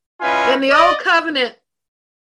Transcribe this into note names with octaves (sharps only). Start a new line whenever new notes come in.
C#4 E4 F4 B4 D#5 G#5
D5 D#5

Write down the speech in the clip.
in the old covenant,